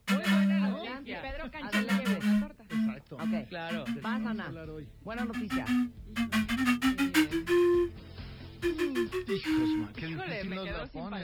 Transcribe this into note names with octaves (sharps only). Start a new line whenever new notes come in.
G3
G3
G#3
G3
G3
G#3
A3
A3
A3
A#3
A3
A3
B3
C4
B3
A#3
A3
A#3
C4
B3
C4
C#4
D#4
E4
F4
F4
F4
F4
F#4
G4
D#4